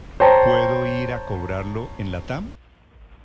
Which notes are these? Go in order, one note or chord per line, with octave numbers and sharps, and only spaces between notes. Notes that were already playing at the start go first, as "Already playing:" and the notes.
C5 C#5 G5 A5 A#5